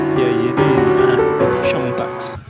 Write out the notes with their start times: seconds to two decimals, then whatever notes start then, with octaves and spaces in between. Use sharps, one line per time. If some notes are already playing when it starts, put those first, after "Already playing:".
Already playing: G1 F#2 D3 G3 C#4 E4 F#4
0.16 G4
0.57 G1 F#2 D3 G3 C#4 G4
0.78 F#4
0.98 G4
1.19 A4
1.39 C#2 B2 F#3 B3 C#5
1.51 B4
1.63 C#5